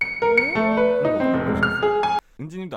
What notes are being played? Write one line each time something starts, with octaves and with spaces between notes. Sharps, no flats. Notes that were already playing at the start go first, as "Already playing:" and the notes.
C#7
A#4
C#7
A3
B4
D#4
C4
F1
E1
F6
G#4
G#5